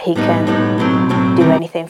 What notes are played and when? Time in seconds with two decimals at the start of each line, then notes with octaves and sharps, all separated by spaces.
0.15 A2 G3 B3 D#4
0.47 A2 G3 B3 D#4
0.78 B1 A2 F#3 C4
1.09 B1 A2 F#3 C4
1.40 D#3 G3 C4